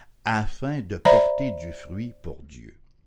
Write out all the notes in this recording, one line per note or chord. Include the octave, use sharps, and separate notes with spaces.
C5 D5 E5 A#5 B5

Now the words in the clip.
afin de porter du fruit pour Dieu.